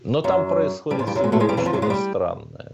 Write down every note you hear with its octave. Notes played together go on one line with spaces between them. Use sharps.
F#2 F#3
G2 G3
G#2 G#3
G2 G3
F#2 F#3
G#2 G#3
A2 A3
G#2 G#3
G2 G3
E2 E3
F2 F3
F#2 F#3
G#2 G#3
G3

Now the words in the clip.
Но там происходит сегодня что-то странное.